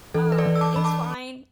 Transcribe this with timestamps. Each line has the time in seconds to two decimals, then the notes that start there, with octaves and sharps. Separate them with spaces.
0.14 E3 A4
0.32 B4
0.38 A4 D5
0.46 E3
0.55 E6
0.61 A5 D6
0.76 E3 B5
0.84 A5 D6